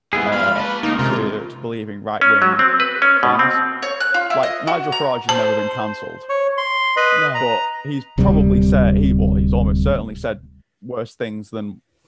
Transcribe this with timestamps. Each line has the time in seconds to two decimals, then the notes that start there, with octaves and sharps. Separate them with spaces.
0.13 G#2 G3 B3 E4 G#4
0.32 G#2 F3 F5 B5
0.57 A#3 B4 A5
0.83 C#2 A#3 D#4 A#4
0.99 C3 F4
2.21 C#4
2.42 F#3
2.59 C4
2.80 B4
3.02 C#4
3.23 B2
3.39 C4
3.82 C#5
4.00 F#6
4.14 F4
4.30 E4
4.43 D#5
4.67 F#4
4.92 A#5
5.29 C5 A5
6.29 C#5
6.58 C6
6.97 B4 D#5 B5
7.35 A#5
8.18 D1 C3 G3